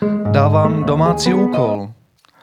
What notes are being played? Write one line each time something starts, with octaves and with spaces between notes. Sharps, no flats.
G#3
G#2
A3
D#2
G#4
B3
D#5